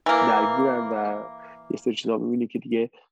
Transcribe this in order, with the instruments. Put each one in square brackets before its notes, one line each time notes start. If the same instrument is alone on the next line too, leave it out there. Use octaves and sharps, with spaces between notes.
[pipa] E3 A#3